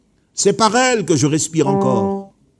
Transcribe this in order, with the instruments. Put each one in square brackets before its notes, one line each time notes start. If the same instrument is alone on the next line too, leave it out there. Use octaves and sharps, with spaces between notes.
[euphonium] G3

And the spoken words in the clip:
C'est par elles que je respire encore.